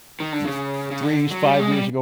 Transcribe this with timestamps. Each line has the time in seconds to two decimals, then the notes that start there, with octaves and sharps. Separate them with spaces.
0.20 D#3
0.33 D3
0.45 C#3
0.91 C#3
1.02 D3
1.31 F#3
1.44 G3
1.60 G#3
1.71 G3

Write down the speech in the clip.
three, five years ago,